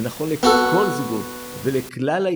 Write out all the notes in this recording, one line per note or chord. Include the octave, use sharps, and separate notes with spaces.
B3 F#4 A4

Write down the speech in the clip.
נכון לכל זוגות ולכלל